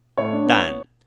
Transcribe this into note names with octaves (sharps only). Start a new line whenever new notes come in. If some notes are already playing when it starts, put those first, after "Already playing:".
A2 C#5
D4
B3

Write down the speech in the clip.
但